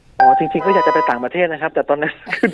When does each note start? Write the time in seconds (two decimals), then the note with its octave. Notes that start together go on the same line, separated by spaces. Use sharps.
0.20 G5
0.60 B4 D#5 B5